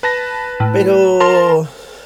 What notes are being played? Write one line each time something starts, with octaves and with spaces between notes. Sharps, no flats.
B4 A5 A#6
A2
A#4 A5 A#5 C6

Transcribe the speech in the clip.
Pero,